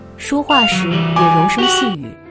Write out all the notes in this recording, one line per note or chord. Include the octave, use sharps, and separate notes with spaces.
F5
F#3
E3 G3
G#5 D6
F#4 G4 F#5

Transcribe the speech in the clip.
说话时也柔声细语，